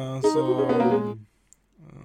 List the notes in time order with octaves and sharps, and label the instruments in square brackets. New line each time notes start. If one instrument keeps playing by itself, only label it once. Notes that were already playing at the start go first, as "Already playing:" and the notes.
[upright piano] D#4 [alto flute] G#4
[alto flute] A#4
F#4
[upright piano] C#4 [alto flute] G#4
[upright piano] B3 [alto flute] G#4
[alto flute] A#4
[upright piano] A#3
[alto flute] F#4
[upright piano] G#3 [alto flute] G#4